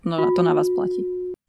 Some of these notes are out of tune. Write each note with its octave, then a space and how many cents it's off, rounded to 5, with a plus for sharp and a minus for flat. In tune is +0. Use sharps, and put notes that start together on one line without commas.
F#4 -35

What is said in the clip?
no, to na vás platí?